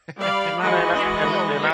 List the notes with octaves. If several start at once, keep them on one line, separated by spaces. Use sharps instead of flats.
G3 D5 F5 B5
E3 G#3 F#4 B4 D#5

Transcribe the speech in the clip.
Not and, I, Yeah, and, well, and yeah.